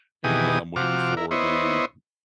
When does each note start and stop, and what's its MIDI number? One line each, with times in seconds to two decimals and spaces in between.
0.24 0.59 47
0.24 0.59 51
0.24 0.59 52
0.24 0.59 67
0.24 0.59 68
0.24 0.59 87
0.76 1.15 48
0.76 1.15 53
0.76 1.15 66
0.76 1.15 86
0.76 1.15 89
1.17 1.26 64
1.17 1.26 70
1.31 1.85 59
1.31 1.85 64
1.31 1.85 72
1.31 1.85 73
1.31 1.85 75